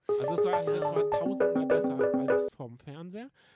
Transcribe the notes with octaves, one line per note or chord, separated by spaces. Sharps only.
G#4
D5 A5
G#4
D5 A5
G#4
D5 A5
G#4
D5 A5
C4
G#4 B4 D5
C4
G#4 B4 D5
C4
G#4 B4 D5
C4
G#4 B4 D5